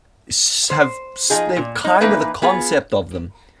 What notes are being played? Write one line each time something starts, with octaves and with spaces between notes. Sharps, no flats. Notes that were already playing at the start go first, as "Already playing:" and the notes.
C5
F3 D#4 G#4
A#2
D#4
E3 A#3 D#4 B4 E5
B3 F4 G#4